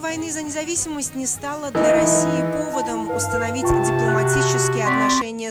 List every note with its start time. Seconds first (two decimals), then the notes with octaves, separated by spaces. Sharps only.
1.75 E3 D#4
2.73 E4 A5
3.09 G2 B4 F5
3.62 C3 F4 G5 A5 C#6
4.08 F#4 F#6
4.85 C4 D5 C6 C#6 B6